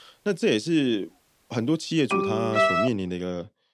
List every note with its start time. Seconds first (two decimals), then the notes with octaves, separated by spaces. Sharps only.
2.11 G3 D6 D#7
2.54 E5